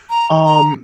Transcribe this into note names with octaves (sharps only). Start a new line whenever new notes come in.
A#5
A#5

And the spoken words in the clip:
Um,